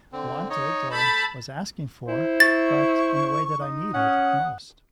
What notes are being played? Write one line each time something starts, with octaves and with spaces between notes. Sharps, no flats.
D3 C4
D#4 C#5 D#5
A4 A5 B5 G6
E4 C5
C#6 A6
D#4 D#6
C#4 F#5